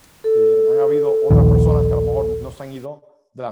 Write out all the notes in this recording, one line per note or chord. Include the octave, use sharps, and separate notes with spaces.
A4
A#1 D#2